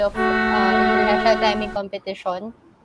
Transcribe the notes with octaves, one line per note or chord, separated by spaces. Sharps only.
A3 F#4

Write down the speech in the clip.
of uh, international climbing competition.